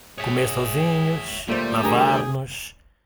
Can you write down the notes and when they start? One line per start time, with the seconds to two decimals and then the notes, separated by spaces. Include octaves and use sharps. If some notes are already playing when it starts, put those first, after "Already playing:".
0.18 G#4 C#5 E5
1.48 D2 A#2 G3 A3 C5
1.83 D2 G4 G#4 A#4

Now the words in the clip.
comer sozinhos, lavar-nos,